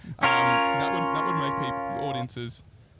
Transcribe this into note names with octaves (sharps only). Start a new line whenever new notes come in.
C#4 F4 A#4 C#5